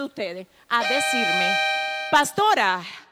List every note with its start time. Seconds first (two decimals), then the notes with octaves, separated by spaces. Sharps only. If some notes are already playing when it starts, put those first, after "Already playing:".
0.80 D#5 G5